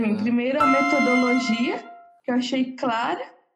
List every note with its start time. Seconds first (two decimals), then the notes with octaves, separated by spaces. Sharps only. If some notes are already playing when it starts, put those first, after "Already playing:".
0.60 F5 C6 E6 C7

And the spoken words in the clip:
mim. Primeiro a metodologia, que eu achei clara,